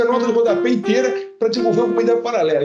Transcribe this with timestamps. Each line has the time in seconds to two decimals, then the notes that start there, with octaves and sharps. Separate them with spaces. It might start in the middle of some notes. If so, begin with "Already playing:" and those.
0.11 A#3
0.48 F4
0.84 G4
1.57 F4